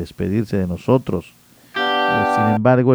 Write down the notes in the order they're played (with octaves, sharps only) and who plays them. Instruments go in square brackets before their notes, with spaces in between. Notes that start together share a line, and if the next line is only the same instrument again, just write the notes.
[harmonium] B3 D4 F5 [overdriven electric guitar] G4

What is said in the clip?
despedirse de nosotros. Eh, sin embargo,